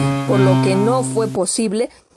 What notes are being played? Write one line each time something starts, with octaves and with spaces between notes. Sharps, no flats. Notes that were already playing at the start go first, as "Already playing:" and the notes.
Already playing: C#3
C3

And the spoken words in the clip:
por lo que no fue posible,